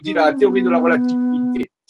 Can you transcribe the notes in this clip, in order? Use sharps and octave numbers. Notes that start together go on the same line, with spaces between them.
D#4
D4
C#4
C4
B3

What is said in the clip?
dit la théorie de la relativité.